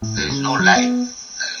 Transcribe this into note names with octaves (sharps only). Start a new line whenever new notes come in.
A2
D2
C#3
F#3
B3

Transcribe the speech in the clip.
No. Uh.